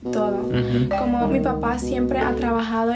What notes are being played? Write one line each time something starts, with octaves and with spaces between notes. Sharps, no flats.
B2
C#2
D5 G5
D#3 G3
B2
A4